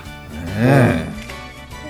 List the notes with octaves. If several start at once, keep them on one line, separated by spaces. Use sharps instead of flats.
A#2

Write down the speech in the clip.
ねえ。